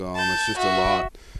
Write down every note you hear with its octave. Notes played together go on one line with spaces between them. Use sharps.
A5 G6
F#4 E5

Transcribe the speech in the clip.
Um, it's just a lot